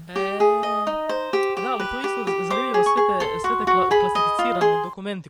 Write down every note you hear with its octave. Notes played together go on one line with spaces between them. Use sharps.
G4
G#4
D#5
D#4
C5
G4
G4
B4
G4
G4
C5 D6
G#4
C#6
G#4
A4 C6
F#4
F#4
G#4 B5
D#5
F4
G#4 C6